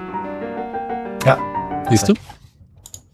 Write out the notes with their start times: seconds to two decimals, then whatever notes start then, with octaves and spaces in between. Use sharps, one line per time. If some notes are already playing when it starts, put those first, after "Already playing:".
Already playing: E3 F#3
0.08 G2
0.14 A#5
0.24 D4
0.41 A#3
0.57 A#3 F#5
0.73 A#3 G5
0.89 A#3 F#5
1.05 G3
1.22 D4 B5
1.38 D4 B5
1.55 F#2 A#5
1.71 D3 F#5
1.86 G5